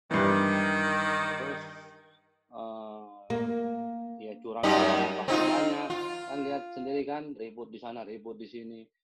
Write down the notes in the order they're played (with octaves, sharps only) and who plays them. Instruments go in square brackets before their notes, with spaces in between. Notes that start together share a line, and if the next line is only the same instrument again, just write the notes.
[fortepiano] G2 E3 [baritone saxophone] D#3
[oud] A#3
[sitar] F#2 G3 D#4
C4 D#4 F4
F4